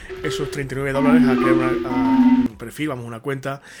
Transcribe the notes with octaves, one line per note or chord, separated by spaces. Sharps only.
F#4
G4
F#4
C4
B3
G4
F#4
F4
E4
F4
C4
C4
B3
C4